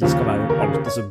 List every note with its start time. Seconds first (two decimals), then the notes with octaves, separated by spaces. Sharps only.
0.01 D#2 C#3 F3
0.50 A#4
0.62 G#4
0.74 A#4
0.86 C#5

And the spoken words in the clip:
de skal være alltid så